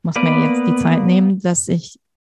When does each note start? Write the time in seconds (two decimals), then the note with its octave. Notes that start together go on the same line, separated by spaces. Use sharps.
0.16 A#3 B3 B4 D5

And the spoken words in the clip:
muss mir jetzt die Zeit nehmen, dass ich